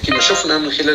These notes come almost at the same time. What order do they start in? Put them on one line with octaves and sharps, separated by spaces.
D#5 C5 F5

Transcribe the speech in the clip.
كما شفنا من خلال